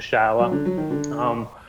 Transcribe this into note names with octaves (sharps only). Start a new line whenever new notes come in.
F#3
D3
F#3
D#3
D3